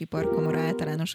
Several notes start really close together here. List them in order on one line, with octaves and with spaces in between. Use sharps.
G4 A#4 F4 B3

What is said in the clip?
Iparkamara általános